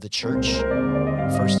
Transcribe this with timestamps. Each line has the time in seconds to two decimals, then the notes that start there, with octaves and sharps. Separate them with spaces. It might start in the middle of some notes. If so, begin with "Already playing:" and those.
0.23 C2 A#2 G#3 C4 A#4
0.35 C5
0.47 A#4
0.54 C5
0.59 A#4
0.71 D#2 D3 G#3 C4 D5
0.95 D5
1.07 D#5
1.19 G#2 G3 C4 F5
1.34 D#5